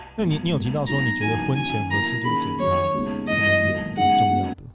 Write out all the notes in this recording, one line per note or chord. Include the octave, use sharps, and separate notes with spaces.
G#2 F#3 B3
C#2 B2 A#3
B2 F#3 B3 D#4 A#5
F#2 E3 A#3 D#4 F#4 G#5
D#3 F#3 C#4 G#5
B2 A#3 E4 A#5
D#3 A#3 C#4 G#4 B5
F#2 D#3 F#3 C#5
D#2 C#3 G#3 B3 D#4
G#2 E3 B3 E4 D#5
G#2 D#3 F#3 A#3
C#3 G#3 B3 D#4 G#4 F#5
C#3 F#3 A#3 C#4 F#4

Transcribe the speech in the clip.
那你你有提到说，你觉得婚前合适度检查可能也蛮重要的。